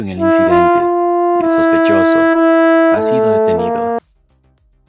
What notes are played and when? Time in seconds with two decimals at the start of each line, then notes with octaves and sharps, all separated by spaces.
0.19 E4
0.50 F4
0.80 F4
1.42 E4
2.35 E4
2.97 A3
3.58 A#3